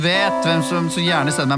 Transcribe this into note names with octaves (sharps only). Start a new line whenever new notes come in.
C4 E4 C#5 D5 A#5 B5
F3 D4 F#5 F#6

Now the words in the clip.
vet hvem som, så gjerne sender